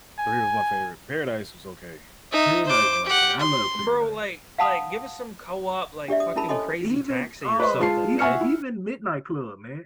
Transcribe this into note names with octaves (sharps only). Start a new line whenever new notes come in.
G#5
D#4 E5
C5 D6
G4 F#5
C6
F5 F#5 A5 B5 D#6
D4 G4 D5 E5
D#6
C#4 E4 A#4 A5 B5
A4 C#5 D#5 G#5 C6 D#6
B4 C5 D#5 B5
G#3 F4 A5 C6 C7
E5 F#5 G#5 C#6 F6 C#7
E4